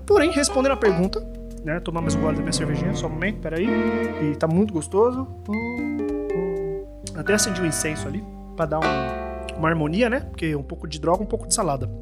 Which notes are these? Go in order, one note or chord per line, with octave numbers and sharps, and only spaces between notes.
E5
G#4 C5 B5
E3 B3 G4 E5 B5
F#2 E3 F#3 A3 C#4
F2 B2 D3 F3
A3 A#3 D#4 F4 A#4 E5
C7
D4
G#4
G4
G2 A#2 E4 D5 D#5 F#5 F#6
F3 A3 F#4 G4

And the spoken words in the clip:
Porém, respondendo a pergunta, né? Tomar mais um gole da minha cervejinha, só um momento, peraí. Que tá muito gostoso. Hum, hum. Até acendi um incenso ali, para dar um, uma harmonia, né? Porque um pouco de droga, um pouco de salada.